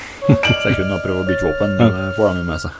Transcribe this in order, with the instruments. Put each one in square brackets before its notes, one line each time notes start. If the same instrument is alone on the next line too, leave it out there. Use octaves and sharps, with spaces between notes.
[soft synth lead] C#5
[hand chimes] D5 D#5 [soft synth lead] F6 [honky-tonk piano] D7 F#7
[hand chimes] C#5 A6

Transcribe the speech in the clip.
sekund prøve å bytte våpen, Ja. det får de jo med seg.